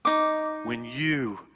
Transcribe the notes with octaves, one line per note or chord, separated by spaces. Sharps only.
D#4 D6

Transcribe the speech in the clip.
when you